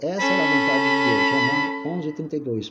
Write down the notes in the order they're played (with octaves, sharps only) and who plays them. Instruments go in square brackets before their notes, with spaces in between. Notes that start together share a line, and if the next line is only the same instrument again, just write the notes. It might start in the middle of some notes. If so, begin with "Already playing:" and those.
[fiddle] C#4 A4 [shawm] B5